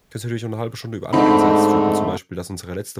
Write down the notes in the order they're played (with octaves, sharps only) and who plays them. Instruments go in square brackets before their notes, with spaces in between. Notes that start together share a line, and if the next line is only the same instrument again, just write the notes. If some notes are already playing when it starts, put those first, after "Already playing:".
[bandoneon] G#2 D3 A3 [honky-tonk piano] C4 D#4 B5